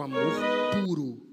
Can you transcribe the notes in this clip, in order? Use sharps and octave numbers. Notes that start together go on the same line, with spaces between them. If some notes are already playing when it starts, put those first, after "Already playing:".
D#3 G#3 B3 A#4 C#5
B4 D#5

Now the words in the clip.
o amor puro